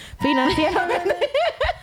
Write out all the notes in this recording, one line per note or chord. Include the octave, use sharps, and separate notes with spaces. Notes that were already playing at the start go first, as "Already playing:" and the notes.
A#5 B5
F4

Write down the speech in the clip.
financieramente?